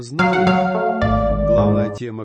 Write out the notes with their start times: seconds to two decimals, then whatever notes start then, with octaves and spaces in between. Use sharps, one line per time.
0.19 F#3 F5
0.33 F#5
0.47 F#3 F5
0.75 A3
1.02 G#1 D5
1.30 G#1
1.58 G#2